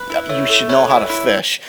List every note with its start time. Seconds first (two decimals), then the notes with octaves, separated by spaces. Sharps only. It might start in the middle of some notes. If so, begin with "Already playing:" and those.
Already playing: B4
0.10 E4
0.29 A3 C#5
0.49 A3
0.69 B4 C#5
0.90 E4
1.10 E4